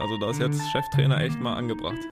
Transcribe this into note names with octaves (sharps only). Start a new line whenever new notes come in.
A#5
D3
A5
C#3
D#3
A#3
D#4
E4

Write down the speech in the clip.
Also da ist jetzt Cheftrainer echt mal angebracht.